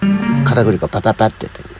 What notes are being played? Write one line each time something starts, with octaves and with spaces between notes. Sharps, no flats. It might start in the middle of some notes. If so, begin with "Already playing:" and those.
G3
A3
A#3
C#3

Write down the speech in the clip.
片栗粉パパパってやっ